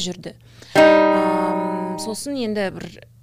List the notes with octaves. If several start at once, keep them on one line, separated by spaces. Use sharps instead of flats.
G3 D#4